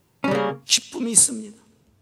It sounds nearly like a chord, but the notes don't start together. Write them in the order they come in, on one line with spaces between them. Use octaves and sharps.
C#4 G3 C#3 A#3